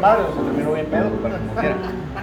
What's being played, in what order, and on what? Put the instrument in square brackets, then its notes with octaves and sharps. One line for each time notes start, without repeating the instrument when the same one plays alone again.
[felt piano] A#5 C6
A#3 C4 D4 F4 G4
A2 G3 A3 G#6
F#3 F#4 G4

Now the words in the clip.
madre, o sea, termino bien pedo, pero como quiera.